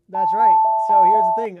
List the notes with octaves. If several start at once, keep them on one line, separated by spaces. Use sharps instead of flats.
A5
A5
E5
A5
E5